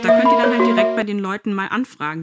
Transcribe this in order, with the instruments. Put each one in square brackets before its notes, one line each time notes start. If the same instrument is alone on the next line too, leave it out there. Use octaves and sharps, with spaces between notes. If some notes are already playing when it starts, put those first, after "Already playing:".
Already playing: [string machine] A#3
[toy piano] E5
B5
C#5
F#4
E5